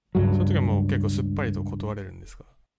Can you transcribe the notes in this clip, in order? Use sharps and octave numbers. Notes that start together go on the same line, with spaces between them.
C#2 G2 F#3